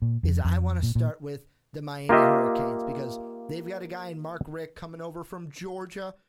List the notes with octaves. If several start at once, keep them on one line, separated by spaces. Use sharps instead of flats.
A#2
F2
F2
A#2
A#2
A#3 F4 G4 D#5 E5